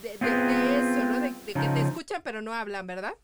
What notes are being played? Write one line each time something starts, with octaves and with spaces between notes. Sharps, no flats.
B3 C4 F4 G#4 B4
C#3 F3 D#4